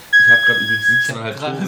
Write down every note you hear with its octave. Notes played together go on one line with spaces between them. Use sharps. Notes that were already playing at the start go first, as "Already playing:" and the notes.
G#6